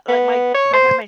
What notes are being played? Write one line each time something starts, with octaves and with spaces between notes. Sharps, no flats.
B3
C#5
C5